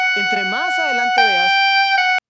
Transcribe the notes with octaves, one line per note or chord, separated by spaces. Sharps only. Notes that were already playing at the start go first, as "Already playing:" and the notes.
Already playing: F#5
F#5
G5
F#5